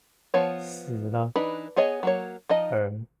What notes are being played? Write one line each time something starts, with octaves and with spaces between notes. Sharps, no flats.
F3 B3 C#5
E3 D4 D#4 B4 B5
B3 G#4 C#5 D#5 G#5
F#3 A#3 C#5
F3 D#4 D#5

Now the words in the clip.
死了，而